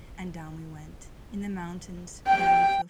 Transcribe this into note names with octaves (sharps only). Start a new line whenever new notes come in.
G5